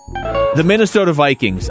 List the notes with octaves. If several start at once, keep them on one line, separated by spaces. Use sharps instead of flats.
G5
E5
C#5